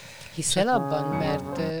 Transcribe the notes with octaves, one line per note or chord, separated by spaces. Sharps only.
C#3
E1 F#2 C#7
F#2 C5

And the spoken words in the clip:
Hiszel abban, mert